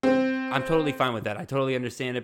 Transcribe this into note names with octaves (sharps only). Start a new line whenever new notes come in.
C4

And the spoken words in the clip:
I'm totally fine with that. I totally understand it.